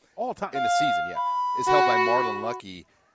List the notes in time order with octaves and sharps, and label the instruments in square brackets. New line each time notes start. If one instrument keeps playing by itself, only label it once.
[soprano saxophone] F5
B5
[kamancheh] F#4